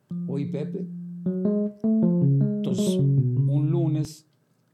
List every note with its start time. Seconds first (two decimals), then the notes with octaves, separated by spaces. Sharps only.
0.11 F3
1.26 F#3
1.45 G#3
1.84 A3
2.03 F3
2.22 C#3
2.41 G#3
2.70 F#3
2.78 G#3
2.86 F#3
2.99 C#3
3.18 B2
3.37 C#3